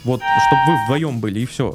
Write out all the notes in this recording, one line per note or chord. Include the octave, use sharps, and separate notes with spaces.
G5 A#5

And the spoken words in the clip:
Вот, чтобы вы вдвоем были, и все.